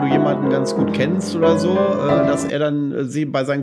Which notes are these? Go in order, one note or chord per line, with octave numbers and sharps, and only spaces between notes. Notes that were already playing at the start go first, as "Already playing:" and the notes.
Already playing: E3 G#3 F#5 G#5 B5 C#6
E3 G#3 C4 D#4 F#4 E5 F#5
A#4 C5
G2 E3 G#3
G2 E3 G#3 B4 C#5
C5 D5
D#2 C#3 E3 D5 E5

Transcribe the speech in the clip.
du jemanden ganz gut kennst oder so, äh, dass er dann äh, sie bei seinen